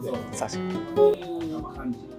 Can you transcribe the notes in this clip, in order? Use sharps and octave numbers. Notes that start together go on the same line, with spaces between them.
B3
C4
F#3
E4
G#4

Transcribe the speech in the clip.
そうー確かに。そういう感じ。